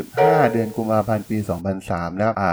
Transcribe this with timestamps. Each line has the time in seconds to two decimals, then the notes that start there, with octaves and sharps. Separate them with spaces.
0.17 A4 A#4 C#5 D#5 F#5 A#5